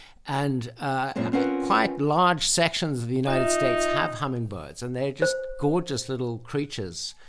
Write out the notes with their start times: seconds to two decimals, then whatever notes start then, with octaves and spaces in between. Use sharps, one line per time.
1.16 F#2 A#2 G#3 C4
1.33 C4 C#4 F4 A#4 B4 F#5
3.27 D#4 F4 E5
5.22 C5